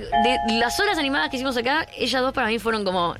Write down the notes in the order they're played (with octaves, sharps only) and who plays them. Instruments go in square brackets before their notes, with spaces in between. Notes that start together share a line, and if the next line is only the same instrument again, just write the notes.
[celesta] F5 G#5 A6 C7 G7